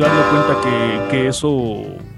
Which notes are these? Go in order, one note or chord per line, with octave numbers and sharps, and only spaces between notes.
G2 A#2